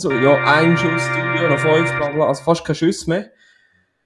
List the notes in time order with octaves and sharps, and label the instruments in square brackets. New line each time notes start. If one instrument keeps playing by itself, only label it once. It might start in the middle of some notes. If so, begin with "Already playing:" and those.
[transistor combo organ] C3 F4 D5 A#5